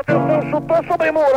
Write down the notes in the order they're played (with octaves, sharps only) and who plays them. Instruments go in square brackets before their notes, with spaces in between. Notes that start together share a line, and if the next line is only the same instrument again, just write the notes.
[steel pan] C#3 E3 A#3 C#4 E4 C#5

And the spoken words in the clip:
Atenção, chutou sobre Moura.